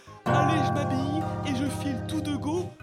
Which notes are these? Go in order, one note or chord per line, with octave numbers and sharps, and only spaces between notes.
F2 G#2 C3